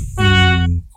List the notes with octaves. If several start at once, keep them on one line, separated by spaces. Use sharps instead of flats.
F#4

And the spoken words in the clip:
mm,